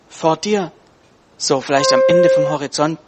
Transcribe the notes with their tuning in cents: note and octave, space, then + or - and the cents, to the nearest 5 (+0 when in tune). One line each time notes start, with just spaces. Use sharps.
C5 +15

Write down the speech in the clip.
vor dir so vielleicht am Ende vom Horizont